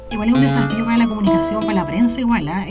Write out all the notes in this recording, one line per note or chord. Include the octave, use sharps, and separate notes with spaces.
G#5
C#3
D4
D#5
C#6
E4
E4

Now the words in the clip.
Igual es un desafío para la comunicación, para la prensa igual, ¿eh?